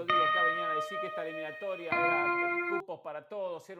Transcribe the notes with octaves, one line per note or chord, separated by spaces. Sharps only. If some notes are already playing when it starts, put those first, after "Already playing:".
D#5
F4